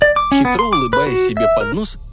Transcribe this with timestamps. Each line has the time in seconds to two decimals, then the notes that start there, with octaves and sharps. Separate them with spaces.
0.02 D5
0.16 D6
0.32 C#4
0.45 B3
0.59 C6
0.73 D6
0.93 B4
1.07 F#4
1.37 E5
1.61 A#4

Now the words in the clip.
Хитро улыбаясь себе под нос,